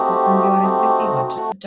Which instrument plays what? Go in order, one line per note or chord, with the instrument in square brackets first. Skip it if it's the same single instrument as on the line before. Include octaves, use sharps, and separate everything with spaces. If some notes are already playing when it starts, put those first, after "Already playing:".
Already playing: [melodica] A3 C4 D#4 F#4 G4
A3 C4 D#4 F#4
A3 F#4